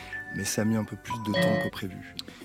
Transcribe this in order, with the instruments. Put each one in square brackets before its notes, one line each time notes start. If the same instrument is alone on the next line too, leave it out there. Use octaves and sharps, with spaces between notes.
[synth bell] A6
B5
[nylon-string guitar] D3 F3 E5 [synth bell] C#5 A#6 B6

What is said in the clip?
Mais ça a mis un peu plus de temps que prévu.